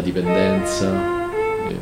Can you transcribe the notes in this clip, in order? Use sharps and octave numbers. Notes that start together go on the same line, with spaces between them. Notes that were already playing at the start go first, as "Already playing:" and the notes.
A4 D#5
F4
F4
A4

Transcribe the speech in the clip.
dipendenza. Eh,